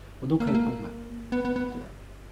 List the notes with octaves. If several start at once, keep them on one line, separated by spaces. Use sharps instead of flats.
A#3
A3
A#3
B3
B3
B3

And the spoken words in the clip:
我都可以不买。